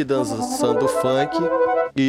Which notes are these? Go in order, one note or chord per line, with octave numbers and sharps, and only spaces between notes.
D4
C4
B3
C4
D4
A4
B4
C5
E5
E5
F#5
E4
B4
C5
B4
F#5
E5